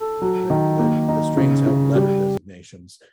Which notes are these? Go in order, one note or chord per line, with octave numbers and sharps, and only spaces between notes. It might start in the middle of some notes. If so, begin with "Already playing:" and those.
Already playing: A4
F#3
D#3
A#3
D#4
C#3
C#3
G3